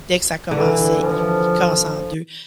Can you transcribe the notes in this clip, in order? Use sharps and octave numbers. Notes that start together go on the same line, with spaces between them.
D3 E3
F3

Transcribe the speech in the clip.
Dès que ça commençait, il, il casse en deux.